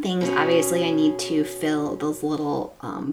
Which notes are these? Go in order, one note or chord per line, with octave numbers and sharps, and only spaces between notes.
B2 C#4 G#4